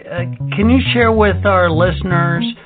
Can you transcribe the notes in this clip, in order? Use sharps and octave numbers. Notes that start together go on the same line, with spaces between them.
B2
C#3
F2
B2
F#2
D#2
F#2
A#2
C#2
C#3
A#3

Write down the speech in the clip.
Uh, can you share with our listeners